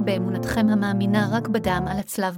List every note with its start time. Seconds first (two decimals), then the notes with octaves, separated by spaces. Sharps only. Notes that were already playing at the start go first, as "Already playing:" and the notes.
Already playing: A#2
0.09 A3
0.34 C4
0.61 A#2
0.86 A#2
1.12 D3
1.39 A3
1.64 D2